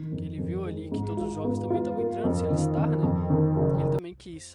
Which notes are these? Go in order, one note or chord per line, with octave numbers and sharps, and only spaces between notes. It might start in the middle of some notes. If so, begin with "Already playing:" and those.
Already playing: D#3
F2
F2
G#3
G#2
F4
B3
F4
A#3
F2
D#3
D#3
F2
D#3
F#1